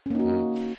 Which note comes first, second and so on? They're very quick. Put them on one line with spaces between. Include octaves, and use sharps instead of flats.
C#4 A#3 D#4 F#4